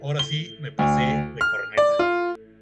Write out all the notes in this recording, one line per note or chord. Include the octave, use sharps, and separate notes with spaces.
G7
D2
F6
D5
F4